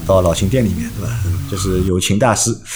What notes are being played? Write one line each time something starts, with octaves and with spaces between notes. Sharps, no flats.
F#1
F1
B1
A3
A#3
A1
A#2
F#2
C#3
F#1
D#2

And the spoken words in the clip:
到老秦店里面，对吧？就是有秦大师